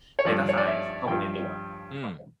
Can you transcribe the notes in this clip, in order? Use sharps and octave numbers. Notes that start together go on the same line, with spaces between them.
C#5
G2 F3 D5
C#5
D5
E5
G2 F3 G5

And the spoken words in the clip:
Data Science เข้าไปในตัว อืม